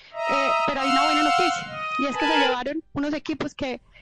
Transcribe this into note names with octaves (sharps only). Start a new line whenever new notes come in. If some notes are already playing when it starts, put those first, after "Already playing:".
D#5 E5 A#5
F5 F#5 C6 E6 F6
D#5
A#4 B4 G#5 A5 B5